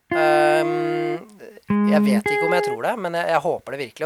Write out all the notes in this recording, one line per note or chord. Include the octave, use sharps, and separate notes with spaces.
F4
G#3
G#4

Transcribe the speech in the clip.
Um, jeg vet ikke om jeg tror det, men jeg, jeg håper det virkelig.